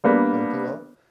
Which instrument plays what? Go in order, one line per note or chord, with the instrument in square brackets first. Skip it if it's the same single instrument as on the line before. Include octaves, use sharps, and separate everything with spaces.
[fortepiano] G3 A#3 B3 D4